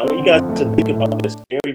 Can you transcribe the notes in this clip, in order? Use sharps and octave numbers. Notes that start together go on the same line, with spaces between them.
C4
D3
F2
A3
A2
A3
A2
D4